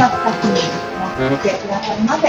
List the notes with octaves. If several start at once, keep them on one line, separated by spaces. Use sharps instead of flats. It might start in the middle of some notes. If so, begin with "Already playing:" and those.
F4 G#4 C5 F5
C4 F4 C5 D#5
C3
C#3